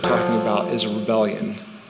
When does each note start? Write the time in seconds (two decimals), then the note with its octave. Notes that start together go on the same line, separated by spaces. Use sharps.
0.03 F3 F#3 A4